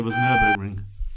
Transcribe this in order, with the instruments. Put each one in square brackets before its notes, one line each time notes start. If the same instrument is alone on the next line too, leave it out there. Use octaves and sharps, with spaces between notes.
[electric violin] G5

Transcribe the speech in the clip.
was Nürburgring.